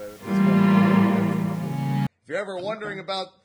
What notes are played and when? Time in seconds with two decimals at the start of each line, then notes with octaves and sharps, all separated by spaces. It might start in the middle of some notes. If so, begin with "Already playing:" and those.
0.23 A2 E3 G3 A#3 F4
1.55 C#3 G3 A#3 C#4